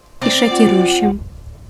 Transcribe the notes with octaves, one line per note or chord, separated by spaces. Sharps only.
C4 D5
F4 F#5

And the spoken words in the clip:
и шокирующим.